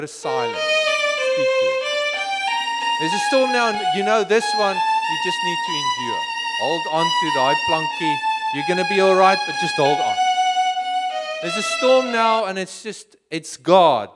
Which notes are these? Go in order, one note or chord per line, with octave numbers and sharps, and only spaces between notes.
A#4
D#5
D5
C5
D5
G5
A#5
A#5
G#5
G#5
F#5
G#5
A5
A#5
B5
A#5
B5
A#5
A5
G#5
G#5
G#5
F#5
F#5
D#5
E5
F5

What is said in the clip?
to silence. Speak to it. There's a storm now, and you know, this one you just need to endure. Hold on to the high plunky. You're going to be all right, but just hold on. There's a storm now, and it's just, it's God.